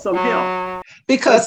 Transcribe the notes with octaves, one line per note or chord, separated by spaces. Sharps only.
F#3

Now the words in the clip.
some help? Because